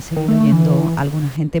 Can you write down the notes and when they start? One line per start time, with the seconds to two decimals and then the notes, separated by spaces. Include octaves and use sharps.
0.16 D#3
0.28 A3
0.40 A3
0.52 E3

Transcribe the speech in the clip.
seguido yendo alguna gente